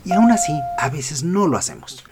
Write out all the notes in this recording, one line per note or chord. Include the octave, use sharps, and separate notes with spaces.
F5